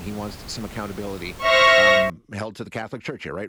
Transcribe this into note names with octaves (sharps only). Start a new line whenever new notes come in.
C5 E5 C#6 F6 A#6